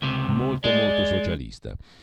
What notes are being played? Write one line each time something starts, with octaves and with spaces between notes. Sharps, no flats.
C#2 C3
G#3 D5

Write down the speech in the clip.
molto molto socialista.